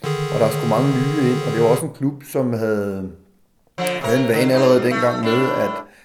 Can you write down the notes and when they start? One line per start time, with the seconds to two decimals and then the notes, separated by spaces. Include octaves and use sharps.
0.04 D3 D#3 G#4
3.78 D3 F3
4.01 C3 A#4
4.34 D3
4.53 G#2 D#4
4.91 A3
5.23 A2 D4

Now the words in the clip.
og der skulle mange nye ind, og det var også en klub, som havde, havde en vane allerede dengang med at,